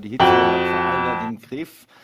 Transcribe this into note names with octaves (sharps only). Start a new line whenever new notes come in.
F2 F#4 G5 A5 F#7